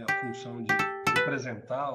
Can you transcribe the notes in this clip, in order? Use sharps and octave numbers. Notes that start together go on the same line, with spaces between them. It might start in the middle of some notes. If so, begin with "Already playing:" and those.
G4
G4
A4
A4
B4